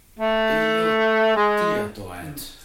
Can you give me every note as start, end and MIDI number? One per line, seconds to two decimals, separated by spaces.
0.19 1.35 57
1.36 1.86 56